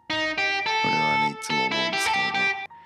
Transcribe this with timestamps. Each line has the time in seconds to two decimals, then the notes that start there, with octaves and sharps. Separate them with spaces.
0.10 D#4
0.38 G4
0.66 A4
1.50 A4
1.72 E4
1.93 G4
2.06 A4
2.13 G4
2.35 G4